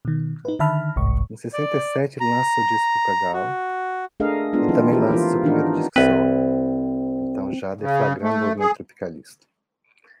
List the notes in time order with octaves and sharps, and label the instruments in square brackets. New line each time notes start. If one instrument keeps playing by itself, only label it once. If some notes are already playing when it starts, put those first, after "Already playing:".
[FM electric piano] B2 D#3
D#4 B4
D3 D#3 E5 A5 B5 F6
G1 C2 G#2 C#6
[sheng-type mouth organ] D5
A#5
F#4
[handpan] A3 D4 G#4 A#4 D#5 F5
G#3 B3 D4 F4
D#3 F3 C4 E4 F4
E3 E4 G4 A#4
E3 F3 A#3 E4 F4
D#3 E3 D4 D#4 F#4 A#4
[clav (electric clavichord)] C2 B4 [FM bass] C4
[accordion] C#3
A3
G#4